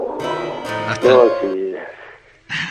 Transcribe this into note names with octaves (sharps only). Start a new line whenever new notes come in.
D#3 B3 E4
A2 F3 D4 D#4
F4 C5 C#5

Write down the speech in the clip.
Hasta no, sí.